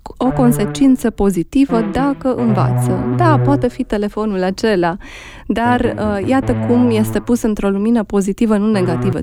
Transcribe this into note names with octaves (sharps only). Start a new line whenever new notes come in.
D3
F3
E3
E3
B2
C3
B2
A2
G#2
E2
G#2
A2
B2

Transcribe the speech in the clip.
o consecință pozitivă dacă învață. Da, poate fi telefonul acela, dar uh, iată cum este pus într-o lumină pozitivă, nu negativă.